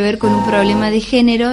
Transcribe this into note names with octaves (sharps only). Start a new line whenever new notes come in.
A2 E3 C4 A#5